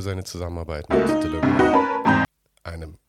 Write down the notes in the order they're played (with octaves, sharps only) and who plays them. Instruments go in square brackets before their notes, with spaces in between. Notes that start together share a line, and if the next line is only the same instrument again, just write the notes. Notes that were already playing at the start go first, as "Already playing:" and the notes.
[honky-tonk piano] C#2 A3 A#3 F#4
D#4
D2 G2 C3
C4 D#4 F#4 B4 D#5 F#5
C#4 A#4 B4 A5 B5
E2 G#2 C4 A#5 G6